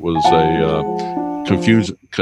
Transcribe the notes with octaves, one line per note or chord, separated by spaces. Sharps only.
G#5
F3 F#5 A5
G#3
F3
D4
F3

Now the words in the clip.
was a uh, confusion,